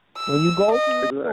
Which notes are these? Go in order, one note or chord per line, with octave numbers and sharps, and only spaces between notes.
E6
D#5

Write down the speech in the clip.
When you go to the Exactly.